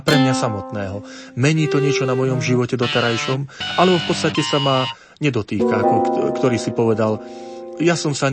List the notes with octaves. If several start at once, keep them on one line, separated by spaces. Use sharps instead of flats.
C4 A5 C6
G4
D#3
D3
G2 F#5
A#5 C6
A#3 F#4 B4
C4 F4 D#5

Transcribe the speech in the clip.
pre mňa samotného? Mení to niečo na mojom živote doterajšom? Alebo v podstate sa ma nedotýka, ako ktorý si povedal, ja som sa,